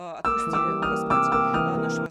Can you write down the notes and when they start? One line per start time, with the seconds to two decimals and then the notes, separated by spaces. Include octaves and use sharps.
0.25 A#3 D6 E6
0.47 E3
0.53 D6 E6
0.68 G3
0.82 D#6 F6
0.89 A#3
1.10 C3 D6 E6
1.32 A#3 D6 E6
1.54 E3 D#6 F6
1.75 A#3